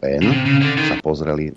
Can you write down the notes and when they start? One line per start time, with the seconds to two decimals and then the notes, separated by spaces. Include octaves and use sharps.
0.22 C#3
0.31 C3
0.46 C#3
0.62 D3
0.77 D#3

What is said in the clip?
N, sa pozreli